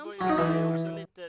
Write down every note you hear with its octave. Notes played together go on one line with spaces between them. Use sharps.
F#3
D#4
E3